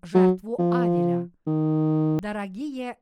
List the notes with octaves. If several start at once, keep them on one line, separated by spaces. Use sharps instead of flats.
F#3
F3
D#3